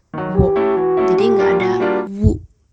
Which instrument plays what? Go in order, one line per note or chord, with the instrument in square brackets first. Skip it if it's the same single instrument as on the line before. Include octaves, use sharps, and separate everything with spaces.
[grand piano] D#3 F#3
[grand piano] E3 [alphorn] G4
[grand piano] A3 C#4 E4
[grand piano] E3 [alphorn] F#4
[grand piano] A3 C#4 E4
[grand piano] A#2 [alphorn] G4
[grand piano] G3 A#3 D4 F4
[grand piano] A#2 [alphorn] F#4
[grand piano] G3 A#3 D4 F4